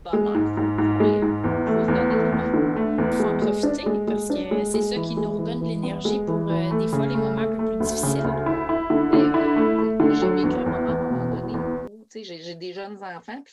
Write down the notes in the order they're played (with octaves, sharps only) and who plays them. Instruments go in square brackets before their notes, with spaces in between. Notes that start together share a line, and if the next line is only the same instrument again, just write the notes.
[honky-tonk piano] G#3
G#2
G#2
G#2
G#3
G#2
E2
A3
E2
A3
E2
D3
A3
E2
G#3
G#3
D4
G#3
G#3
D4
G#3
G#3
E3
G#3
E3
E3
B3
G#3
E3
E3
A3
C#3
A3
A3
A3
D2
C#3
D2
E4
E4
D3
D3
E4
A3
A3
D3
F#3
E2
E2
E2
B2
E2
E2